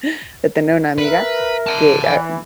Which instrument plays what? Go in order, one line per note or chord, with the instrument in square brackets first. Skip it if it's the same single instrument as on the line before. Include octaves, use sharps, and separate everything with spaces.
[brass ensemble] A#4 E5 [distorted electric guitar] B4
[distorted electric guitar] F#5 A5
[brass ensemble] E3